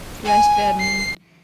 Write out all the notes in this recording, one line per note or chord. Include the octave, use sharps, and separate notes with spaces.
G#5
C7